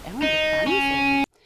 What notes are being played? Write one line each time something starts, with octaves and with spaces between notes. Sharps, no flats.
D#4
C#4